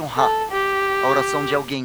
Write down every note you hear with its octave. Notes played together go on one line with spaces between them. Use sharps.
A4
G4